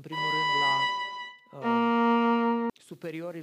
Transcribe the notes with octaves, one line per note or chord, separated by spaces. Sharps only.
B5
A#3